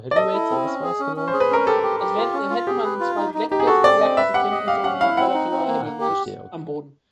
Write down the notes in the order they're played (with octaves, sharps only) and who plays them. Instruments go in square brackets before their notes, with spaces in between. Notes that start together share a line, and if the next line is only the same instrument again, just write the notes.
[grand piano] D5
[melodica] A4 [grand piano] D#5
[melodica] E4
C4
C#4
G#4
C#4
C#4
[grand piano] C5
[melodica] G#4
[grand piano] B4
[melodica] C#4 [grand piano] A#4
[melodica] G4 [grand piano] A4
[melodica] G4
G4
F4
C#4
F4
[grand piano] G4 [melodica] G#4
[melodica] B4
F4
D#4
D#4
[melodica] D#4 [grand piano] G4
[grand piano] G#4
[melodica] F#4 [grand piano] A4
[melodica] C4 [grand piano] D5
[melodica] C4 [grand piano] D#5
[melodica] B4 [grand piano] E5
[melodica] G4 [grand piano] F#5
[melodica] D#5
[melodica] G4 [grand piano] F5
[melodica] C#4 [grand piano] F#5
[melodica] E4 [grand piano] F5
[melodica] C4 [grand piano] F#5
[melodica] D#4
C4
A#3
A#3
G4